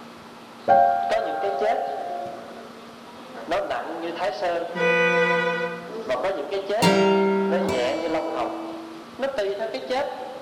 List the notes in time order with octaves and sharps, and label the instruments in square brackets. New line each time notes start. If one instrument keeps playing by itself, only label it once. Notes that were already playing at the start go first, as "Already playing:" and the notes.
[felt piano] C#5 F5 G5
[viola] F3 B4
[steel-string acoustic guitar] G3 E4 G4 F5 A#5
E4